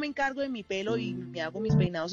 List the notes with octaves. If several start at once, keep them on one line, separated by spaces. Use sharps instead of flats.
C3 B3 F4
A4
D3 F#3 A3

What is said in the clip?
me encargo de mi pelo y me hago mis peinados